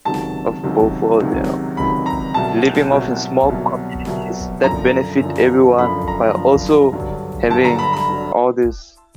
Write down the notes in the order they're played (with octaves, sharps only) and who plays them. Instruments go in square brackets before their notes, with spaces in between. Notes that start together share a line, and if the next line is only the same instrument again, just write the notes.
[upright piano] C#2 C3 D#3 F#3 A5
C#2 C3 D#3 F#3
C#2 C3 D#3 F#3
C#2 C3 D#3 F#3 B5
A#5
C2 B2 F#3 A5
C2 B2 F#3
C2 B2 F#3
C2 B2 F#3
F#2 D3 F3 A#5
F#2 D3 F3
F#2 D3 F3 B5
A#5
F#2 D3 F3
G2 D3 F#3
G2 D3 F#3 A5
A#5
B5
B5
D3 F#3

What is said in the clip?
of both worlds, you know. Living off in small communities that benefit everyone while also having all this,